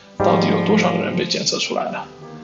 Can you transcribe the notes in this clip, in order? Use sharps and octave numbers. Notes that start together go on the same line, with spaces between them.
G#2 F3 G3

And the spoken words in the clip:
到底有多少个人被检测出来呢？